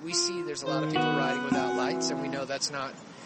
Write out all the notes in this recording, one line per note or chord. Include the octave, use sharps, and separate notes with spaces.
F4
D#3 C5
B3 F#4
C4 F#4 F#5 G#5
E3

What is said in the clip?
We see there's a lot of people riding without lights, and we know that's not